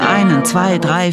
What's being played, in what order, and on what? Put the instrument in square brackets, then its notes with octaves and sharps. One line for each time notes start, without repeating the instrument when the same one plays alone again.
[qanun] A#3 A#4 D5 D#5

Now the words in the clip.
einen, zwei, drei,